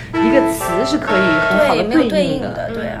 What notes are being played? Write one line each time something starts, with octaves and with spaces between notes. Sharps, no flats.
E4 A4
G4 A4 C5 D5 E5
D#4 A4 A#4 C#5 E5